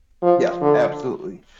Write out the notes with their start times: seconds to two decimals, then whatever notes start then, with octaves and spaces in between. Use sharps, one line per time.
0.22 F3
0.61 D3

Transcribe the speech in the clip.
Yeah, absolutely.